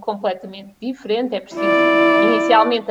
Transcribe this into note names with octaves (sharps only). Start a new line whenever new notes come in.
E4 D5